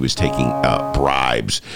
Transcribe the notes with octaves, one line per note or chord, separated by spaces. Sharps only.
C#3 G#3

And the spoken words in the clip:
was taking uh, bribes.